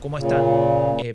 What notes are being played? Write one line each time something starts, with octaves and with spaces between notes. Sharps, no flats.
A#2 C#3